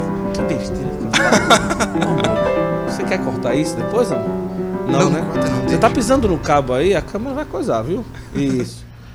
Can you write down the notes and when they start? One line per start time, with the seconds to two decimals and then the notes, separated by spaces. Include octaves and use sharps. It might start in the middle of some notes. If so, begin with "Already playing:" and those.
Already playing: G2 E3 B4
0.08 G3
0.24 G3
0.39 G2 C5
0.54 G2
0.70 F#3
0.85 D3
1.01 A2
1.17 E3
1.31 G3
1.47 E3
1.63 G2
1.78 G2
1.94 E3
2.09 G3
2.24 G3 E5
2.36 G3 D5
2.46 C5
2.56 E3 D5
2.71 G3
2.87 C2
3.02 C2
3.18 C3
3.33 F#3
3.49 E3 C5
3.65 E3
3.80 G3 D5
3.96 G3
4.12 F#3 E5
4.26 F#2
4.42 F#3
4.58 F#3
4.73 G3
4.89 E3
5.04 E3
5.20 G2
5.35 C3 D5
5.51 G3
5.66 E3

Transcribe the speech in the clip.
Que besteira que eu falo. amor, você quer cortar isso depois, amor? Não, não, né? não corta não. Você tá pisando no cabo aí, a câmera vai coisar, viu? Isso.